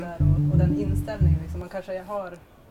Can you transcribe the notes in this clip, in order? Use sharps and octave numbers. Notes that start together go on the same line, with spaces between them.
F#1 D3
D3
E2 D3 E3
D4
F#1 D4
E2 D3